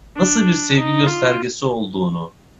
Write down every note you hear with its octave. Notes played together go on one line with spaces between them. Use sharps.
D4
D#4
F4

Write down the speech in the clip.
nasıl bir sevgi göstergesi olduğunu,